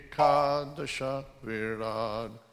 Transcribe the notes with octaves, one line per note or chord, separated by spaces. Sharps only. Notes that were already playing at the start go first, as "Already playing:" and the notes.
D#5 E5 F#5 G#5 A#5